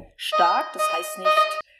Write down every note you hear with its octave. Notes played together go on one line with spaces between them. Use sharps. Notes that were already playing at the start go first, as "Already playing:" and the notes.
D#5
D#5
D#5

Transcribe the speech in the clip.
stark. Das heißt nicht,